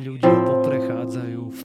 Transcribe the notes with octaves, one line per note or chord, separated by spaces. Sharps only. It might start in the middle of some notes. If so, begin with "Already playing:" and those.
A2 F3 C4